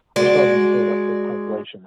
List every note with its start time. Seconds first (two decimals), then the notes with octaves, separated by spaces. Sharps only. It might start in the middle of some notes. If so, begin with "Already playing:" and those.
0.16 G#3 F#4 D5